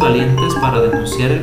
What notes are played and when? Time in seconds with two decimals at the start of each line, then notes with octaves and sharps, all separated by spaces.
0.01 A#4 A#5
0.19 D4
0.38 G4 C6
0.50 D6
0.56 D4
0.63 A#5
0.75 A#4
0.93 D4
1.12 G4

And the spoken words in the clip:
valientes para denunciar el